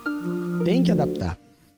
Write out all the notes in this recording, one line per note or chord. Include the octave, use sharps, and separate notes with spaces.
F3
D2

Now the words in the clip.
Tem que adaptar.